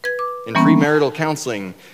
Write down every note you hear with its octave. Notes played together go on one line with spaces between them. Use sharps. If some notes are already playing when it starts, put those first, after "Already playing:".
B4 G#6
D6
E3 G3 A#3 B3 C#4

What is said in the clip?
In premarital counseling,